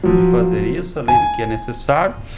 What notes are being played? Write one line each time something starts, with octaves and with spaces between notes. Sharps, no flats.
F3 F#3
G#5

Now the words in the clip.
de fazer isso, além do que é necessário,